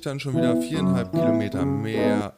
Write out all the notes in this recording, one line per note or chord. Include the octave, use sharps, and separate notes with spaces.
E3 B3 E4
F#2
E3 B3 E4
C#3
G#3 B3 D#4